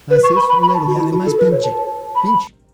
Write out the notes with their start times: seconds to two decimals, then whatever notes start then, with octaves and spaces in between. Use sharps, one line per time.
0.10 B4
0.23 C#6
0.36 B5
0.49 B5
0.62 B5
0.74 A5
0.87 F#4
1.00 E4
1.12 F#4
1.26 A4
1.38 B4
1.51 C#5
1.64 A5
2.15 B5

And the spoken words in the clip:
Así es, un aeropuerto además pitero. pinche. Pinche.